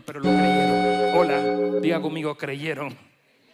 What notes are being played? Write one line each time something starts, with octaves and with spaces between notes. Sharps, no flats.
F#3 D4 G#4 C5 F#5